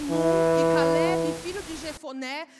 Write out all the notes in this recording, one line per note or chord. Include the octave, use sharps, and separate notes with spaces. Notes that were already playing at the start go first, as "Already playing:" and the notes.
E3